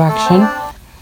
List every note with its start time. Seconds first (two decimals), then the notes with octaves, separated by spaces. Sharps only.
0.09 A3 A4
0.25 C4 C5
0.41 D4 D5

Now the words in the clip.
action.